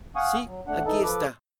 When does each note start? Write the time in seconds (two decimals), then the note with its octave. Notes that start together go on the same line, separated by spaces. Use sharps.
0.16 F5 F#5 G#5 C#6 D#6
0.47 F#3
0.67 A3 D4 F#5
0.85 E3 D#4 A4
1.04 F3 A4 B4 D6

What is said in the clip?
Sí, aquí está.